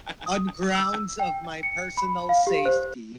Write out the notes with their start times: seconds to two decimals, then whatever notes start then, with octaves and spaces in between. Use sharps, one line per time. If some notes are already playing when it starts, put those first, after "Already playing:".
0.26 D#6
0.75 E6
1.19 G5
1.63 C#7
1.97 B5
2.29 F5
2.47 G4
2.66 C5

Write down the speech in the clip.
on grounds of my personal safety.